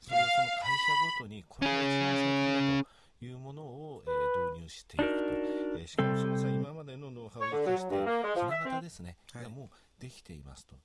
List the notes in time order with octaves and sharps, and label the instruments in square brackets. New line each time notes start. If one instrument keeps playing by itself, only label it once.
[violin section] F5
B5
[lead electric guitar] C#4 G#4
[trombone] B4
[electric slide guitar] D4 D#4 F#4 A#4
C3 G3 C4 A4
[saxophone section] C#5
D3
F#3
F#3
G2
A#3
G#3
F3
E5
C4